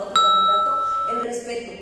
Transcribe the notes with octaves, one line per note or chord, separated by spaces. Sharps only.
E6